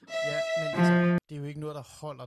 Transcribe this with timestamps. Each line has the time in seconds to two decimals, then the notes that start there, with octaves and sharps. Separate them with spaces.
0.11 E5
0.75 F3